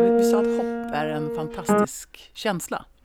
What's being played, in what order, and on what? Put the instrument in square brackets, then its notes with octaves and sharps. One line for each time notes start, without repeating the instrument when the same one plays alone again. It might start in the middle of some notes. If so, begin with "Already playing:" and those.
Already playing: [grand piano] A#3
G#3